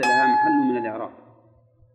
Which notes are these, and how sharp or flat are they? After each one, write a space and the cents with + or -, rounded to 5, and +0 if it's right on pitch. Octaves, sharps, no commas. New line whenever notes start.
G#5 +40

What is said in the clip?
لها محل من الإعراب.